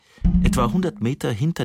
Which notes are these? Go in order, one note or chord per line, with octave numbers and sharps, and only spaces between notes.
F3
F#3
G#3